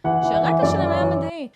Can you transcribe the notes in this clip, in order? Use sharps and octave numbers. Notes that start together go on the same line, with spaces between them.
E3 F#5
E3
E5
E3
F#2 D5
E3
C#5
E3